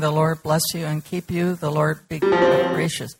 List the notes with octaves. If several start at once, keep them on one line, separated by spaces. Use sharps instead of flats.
G3
F3
C4